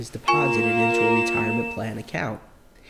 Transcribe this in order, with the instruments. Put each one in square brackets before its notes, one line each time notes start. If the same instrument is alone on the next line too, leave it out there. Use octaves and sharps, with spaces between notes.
[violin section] A#3 [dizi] F4 [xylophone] G#5 C#6 [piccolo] E7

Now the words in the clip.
is deposited into a retirement plan account.